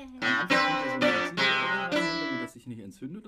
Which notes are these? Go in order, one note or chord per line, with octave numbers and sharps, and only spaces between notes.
A2
C4 D4 B4
F2 D4 D5
C3 G#3
D4 E4